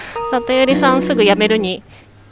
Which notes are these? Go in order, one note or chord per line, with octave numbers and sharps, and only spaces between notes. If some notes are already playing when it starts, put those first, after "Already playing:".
A#4 A#5 D#6
F#3 D4 D#4 F4 B4